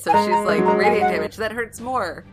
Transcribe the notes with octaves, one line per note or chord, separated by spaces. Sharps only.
G#5
G#3 A#5
A#5
G#3
F#3
G#3 A#5
G#5
F#5